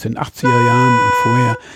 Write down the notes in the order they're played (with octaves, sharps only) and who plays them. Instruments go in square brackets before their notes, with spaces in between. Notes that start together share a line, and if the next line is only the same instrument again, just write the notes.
[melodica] B4